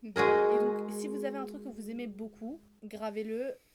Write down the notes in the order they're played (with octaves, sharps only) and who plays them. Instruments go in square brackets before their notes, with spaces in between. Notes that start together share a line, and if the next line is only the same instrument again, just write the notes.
[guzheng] G#3 F#4 G#4 A#4